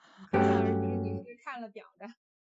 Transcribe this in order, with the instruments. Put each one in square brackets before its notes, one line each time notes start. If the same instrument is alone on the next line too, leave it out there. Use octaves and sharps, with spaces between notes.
[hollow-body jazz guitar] G2 F#3 A3 C#4 G4